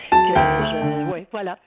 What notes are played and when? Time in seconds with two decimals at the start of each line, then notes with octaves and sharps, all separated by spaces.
0.12 F#3 A5
0.35 D2 G5
0.59 A3
0.81 D3